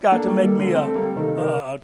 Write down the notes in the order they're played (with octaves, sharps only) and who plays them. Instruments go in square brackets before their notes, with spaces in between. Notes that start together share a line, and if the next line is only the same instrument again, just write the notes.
[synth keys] A#3 D4 [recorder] A4
[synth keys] G3 A#3
D#3 G3
D3
A3 C4
A3
G3 A#3
C3 D#3
[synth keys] C3 D#3 [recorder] C5
[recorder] A#4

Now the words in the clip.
God to make me a, a, a